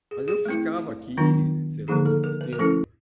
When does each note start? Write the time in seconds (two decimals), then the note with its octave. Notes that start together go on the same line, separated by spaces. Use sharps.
0.11 G#4
0.28 G#4
0.45 A3 C4 E4
1.17 D#3 F#3 B3 D4 F4
1.88 D3 F3 A#3 D#4 G#4
2.06 A4
2.24 A#4
2.41 B4
2.53 A#4
2.59 F3 A3 C#4 E4 A4